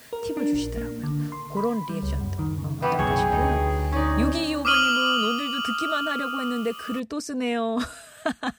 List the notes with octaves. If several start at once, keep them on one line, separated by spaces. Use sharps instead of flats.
A#4
D4
A#1
A#3
D3
C6
B5
G3
C#2
F#2
D#3
C#3
E3 B3 G4 G5
B1 F#2 C#3 G#4 C#5
D2 D#4
C#4 D#4 D5
D6 D#6 F6 D#7 F#7 G7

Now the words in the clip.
팁을 주시더라고요. 그런 리액션도 어, 어떨까 싶고요. 6225번님은 오늘도 듣기만 하려고 했는데 글을 또 쓰네요.